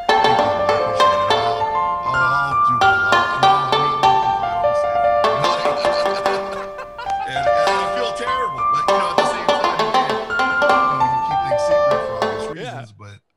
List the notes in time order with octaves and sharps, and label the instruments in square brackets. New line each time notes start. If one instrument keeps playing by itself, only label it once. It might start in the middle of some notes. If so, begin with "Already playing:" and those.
Already playing: [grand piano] F5
[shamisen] A4 [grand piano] G5
[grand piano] A5
[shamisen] A4
[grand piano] G5
[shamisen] D4 [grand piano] D5
[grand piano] D5
[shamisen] A4
[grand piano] C5
[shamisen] C5 [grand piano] D5
[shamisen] A4 [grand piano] F5
[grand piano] A5
C6
C6
F6
D6
D6
[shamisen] G4 [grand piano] F6
[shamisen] F4
[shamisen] G4 [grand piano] D6
[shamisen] A4 [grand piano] D6
[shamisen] G4 [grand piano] A5
[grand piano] G5
F5
D5
F5
F5
D5
[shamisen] A3
F3
D3
[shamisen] F3 [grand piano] D5
[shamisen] G3
G3
[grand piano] G5
F5
D5
[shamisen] G3
[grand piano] C6
D6
[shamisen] G3 [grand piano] C6
[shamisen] D4
D4
F4
A3
C4
A3
[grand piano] F6
[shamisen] C4
[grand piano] F6
[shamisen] D4
[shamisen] C4 [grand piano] D6
[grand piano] A5
G5
D5
D5
[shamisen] A3 [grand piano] C5
[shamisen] A3